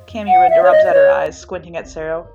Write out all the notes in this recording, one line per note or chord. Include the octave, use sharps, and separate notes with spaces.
F#5
E5
C#5
D#5
D#5
C#5